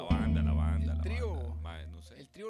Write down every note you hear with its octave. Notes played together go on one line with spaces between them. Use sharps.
D#2 A3 B3